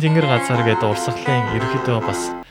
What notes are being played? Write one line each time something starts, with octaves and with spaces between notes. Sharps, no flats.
D4
F3
C#4
F2
F#3
F2
B3
D2
C3
D2
F2